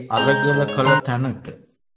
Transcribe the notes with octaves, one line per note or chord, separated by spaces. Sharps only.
G#3 C4 A#5 G6
G#2
C#5
D3 C5 A#5 F#6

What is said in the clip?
අරගල කළ තැනට